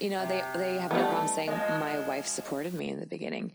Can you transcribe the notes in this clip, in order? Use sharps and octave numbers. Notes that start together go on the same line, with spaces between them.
C3
G3 A3 B3 D#4
F3 G#3 D#5